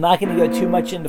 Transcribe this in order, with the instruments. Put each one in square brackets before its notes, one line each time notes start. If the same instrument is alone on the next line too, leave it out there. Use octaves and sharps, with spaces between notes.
[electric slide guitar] A#3 E4 G4 A4 B4 C5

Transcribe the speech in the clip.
not going to go too much into